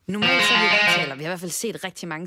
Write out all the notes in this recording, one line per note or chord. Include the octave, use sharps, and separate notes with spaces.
F3
G#3
F3
G#3
F3